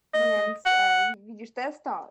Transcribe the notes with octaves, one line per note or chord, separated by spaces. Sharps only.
D#5
F#5